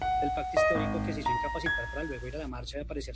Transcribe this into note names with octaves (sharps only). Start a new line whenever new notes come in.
F#5
D#5
G#1
A#5
G#6